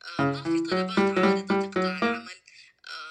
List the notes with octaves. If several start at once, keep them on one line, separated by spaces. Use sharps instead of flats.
C#3
E3
F#3
G3
F#3
G3
G3
F#3
A#3